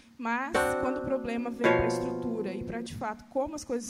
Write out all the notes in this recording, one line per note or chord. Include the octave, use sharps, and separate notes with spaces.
C4 D4 F#4
B2 F3 C#5 F5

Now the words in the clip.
mas quando o problema vem para a estrutura e para, de fato, como as coisas